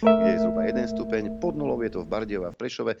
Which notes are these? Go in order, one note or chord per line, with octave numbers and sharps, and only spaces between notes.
A3 A#4 E5